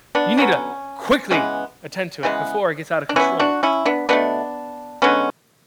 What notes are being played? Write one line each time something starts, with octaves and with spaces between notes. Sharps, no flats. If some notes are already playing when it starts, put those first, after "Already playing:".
B3 D4
D3 F#3 B3 C#4
C#3 E3 G#3 B3 C#4
C#3 E3 G#3 B3
D4
E3 B3 C#4 E4
D4 F#4
C#4 E4
B3 D4
B2 F#3 A3 B3 D4
D3 G#3 B3 C#4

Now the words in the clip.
You need to quickly attend to it before it gets out of control.